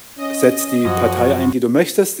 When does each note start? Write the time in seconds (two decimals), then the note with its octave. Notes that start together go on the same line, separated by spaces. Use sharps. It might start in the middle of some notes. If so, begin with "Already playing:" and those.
0.18 C#4 D#5
0.85 F#2 F3 F#4 D#6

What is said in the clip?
setz die Partei ein, die du möchtest.